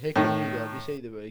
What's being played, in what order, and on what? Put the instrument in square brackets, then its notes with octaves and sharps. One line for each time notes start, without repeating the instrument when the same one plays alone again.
[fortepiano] A2 D#3